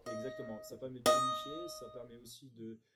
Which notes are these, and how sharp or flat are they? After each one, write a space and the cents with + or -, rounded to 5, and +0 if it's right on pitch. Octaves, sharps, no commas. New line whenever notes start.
D#5 +10
D#5 -5